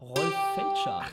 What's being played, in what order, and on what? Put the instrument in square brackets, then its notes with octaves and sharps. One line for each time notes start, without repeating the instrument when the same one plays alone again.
[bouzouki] G4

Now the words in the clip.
Rolf Felscher. Ach